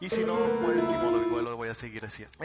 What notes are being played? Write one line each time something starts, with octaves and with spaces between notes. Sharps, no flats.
A3
A3
A#3
B3
F4
E4
E4
F4